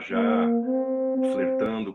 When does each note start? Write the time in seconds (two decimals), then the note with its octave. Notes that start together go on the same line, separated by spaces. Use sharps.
0.12 A#3
0.65 C4
1.18 C4